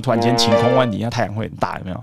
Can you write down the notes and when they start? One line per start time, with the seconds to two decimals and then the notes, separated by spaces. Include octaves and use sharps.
0.12 A#2
0.52 D5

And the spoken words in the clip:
突然间晴空万里，那太阳会很大，有没有？